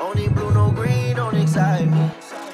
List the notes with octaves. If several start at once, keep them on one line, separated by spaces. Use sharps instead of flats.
F#2
G#2
F#2
G#2
A#2
B2
D#3
D#3
D#3